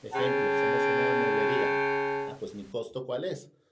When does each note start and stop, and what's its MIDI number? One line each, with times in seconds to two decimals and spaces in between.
0.13 2.34 49
0.13 2.34 79
0.13 2.34 81